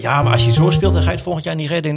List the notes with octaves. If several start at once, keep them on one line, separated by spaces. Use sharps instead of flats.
A#2
D#3
F2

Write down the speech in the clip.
Ja, maar als je zo speelt, dan ga je het volgend jaar niet redden in